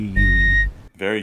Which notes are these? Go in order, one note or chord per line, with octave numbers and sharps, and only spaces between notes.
G1 A#6